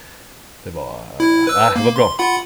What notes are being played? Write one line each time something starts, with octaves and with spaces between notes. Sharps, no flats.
E4
B4 E6
A#3
C6
F4 F#5 B5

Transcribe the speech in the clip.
Det var, eh, äh, det var bra